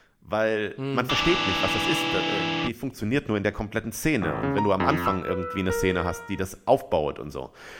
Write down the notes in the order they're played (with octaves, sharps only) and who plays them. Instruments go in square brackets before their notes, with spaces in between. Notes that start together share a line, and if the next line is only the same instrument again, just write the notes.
[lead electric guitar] E3 D4
[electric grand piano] G#1
C#3
A#5
F2
E6
B4
A#4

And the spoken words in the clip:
weil man versteht nicht, was das ist. Äh, Die funktioniert nur in der kompletten Szene. Und wenn du am Anfang irgendwie eine Szene hast, die das aufbaut und so.